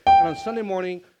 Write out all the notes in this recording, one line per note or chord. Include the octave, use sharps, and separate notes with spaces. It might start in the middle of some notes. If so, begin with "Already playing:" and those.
G5